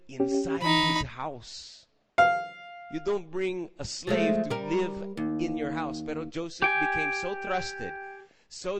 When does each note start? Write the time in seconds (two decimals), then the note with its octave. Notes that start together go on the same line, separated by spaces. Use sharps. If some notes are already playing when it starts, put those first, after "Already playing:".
0.20 C#4 G4
0.62 E3 D#4 B5
2.18 F5
4.07 F3 G#3 A3
4.50 G3 A#4
5.17 D#2
6.62 G4 G5 G#5